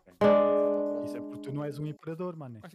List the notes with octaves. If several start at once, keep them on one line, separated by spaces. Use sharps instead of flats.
G#3 D4